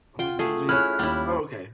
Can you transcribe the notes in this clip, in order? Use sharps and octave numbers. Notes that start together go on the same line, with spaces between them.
F4 F#5 G5
A3 F4 G#4
C#4 E4 G#4 G#5 F6 F#6
D#2 G3 E4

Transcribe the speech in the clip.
I'm looking up switchgrass. Oh, okay.